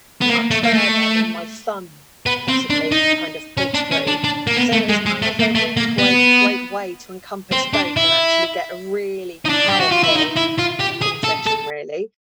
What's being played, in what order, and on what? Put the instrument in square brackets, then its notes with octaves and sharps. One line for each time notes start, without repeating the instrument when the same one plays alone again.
[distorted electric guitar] B3
A#3
A3
A#3
A3
B3
C4
D4
D#4
C#4
D4
C#4
D4
D4
A#3
B3
A3
G#3
G#3
A3
A#3
A3
A#3
B3
C4
D4
E4
D#4
D4
G4
F#4
F4
E4
D#4
E4
F4
G4
G#4
A4
A4